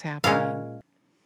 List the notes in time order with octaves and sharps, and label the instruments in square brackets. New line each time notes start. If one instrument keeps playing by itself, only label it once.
[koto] A#2 G#3 C#4 F5